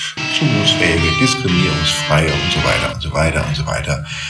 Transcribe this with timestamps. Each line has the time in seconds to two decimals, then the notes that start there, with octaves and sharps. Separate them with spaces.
0.18 D#3 E5
0.98 G4
1.49 D3
2.29 F4 G#4
2.59 C#4 D4